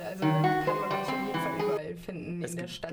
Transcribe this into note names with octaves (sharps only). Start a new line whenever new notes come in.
D#3
F#4
C5
G3
C4
E3
G#4